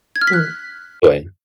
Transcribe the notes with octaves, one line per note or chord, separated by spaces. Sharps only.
G#6
F6
B6
F#6